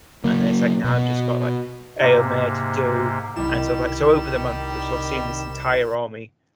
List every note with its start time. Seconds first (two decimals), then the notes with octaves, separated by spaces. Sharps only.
0.24 C#3 F#3 A#3
0.84 B2
1.99 G#2 C3 A#3
3.36 C2 D#3 G3 E4 E7